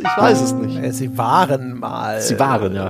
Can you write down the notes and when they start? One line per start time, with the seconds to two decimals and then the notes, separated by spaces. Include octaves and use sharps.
0.05 F#5 A#5 D6 D#6 F6
0.20 A#2 C4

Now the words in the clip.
Ich weiß es nicht. Äh, Sie waren mal. Sie waren, ja.